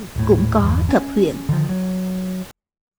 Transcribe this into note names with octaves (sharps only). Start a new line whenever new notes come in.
D#1 A2
G1 E2
C#4
D3 D#3 F3
F#3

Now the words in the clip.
Cũng có thập huyền.